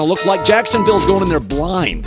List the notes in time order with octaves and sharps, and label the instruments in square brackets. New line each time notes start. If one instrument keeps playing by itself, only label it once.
[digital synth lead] A4 [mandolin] D#5 F5 A#5
[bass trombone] G1 [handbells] B5